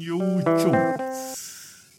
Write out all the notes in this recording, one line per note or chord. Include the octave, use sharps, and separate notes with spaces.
G3
E3
C4
C4